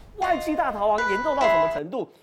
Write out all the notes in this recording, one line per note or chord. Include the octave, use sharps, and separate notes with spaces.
F4 D#5
B4
E4 G#4 C6